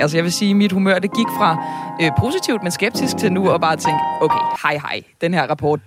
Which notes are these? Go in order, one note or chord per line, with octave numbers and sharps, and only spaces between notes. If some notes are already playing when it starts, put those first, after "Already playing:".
Already playing: D3 G#3 C4
D3 F3 C4 C6
A#5
G#5 C6
G5 A#5
F5 G#5
G2 F3 G#3 C4
G5 A#5
A#5 D6